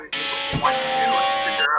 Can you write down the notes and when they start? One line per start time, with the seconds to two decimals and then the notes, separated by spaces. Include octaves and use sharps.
0.14 C#4 A4
0.65 D#2 D3 C4
1.12 G#3 D#4 C5 C#5 F5